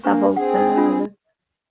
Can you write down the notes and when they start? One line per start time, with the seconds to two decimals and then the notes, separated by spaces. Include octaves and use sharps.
0.04 A#3 D4 B4 C#6
0.36 C4 G#4 F#5
0.76 D4 F4 D#6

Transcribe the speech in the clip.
tá voltando.